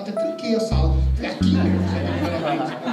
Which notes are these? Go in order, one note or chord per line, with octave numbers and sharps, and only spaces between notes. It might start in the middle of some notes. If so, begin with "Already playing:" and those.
E5
C2
F#2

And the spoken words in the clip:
Até tranquei a sala. Falei, aqui mesmo você vai blitz.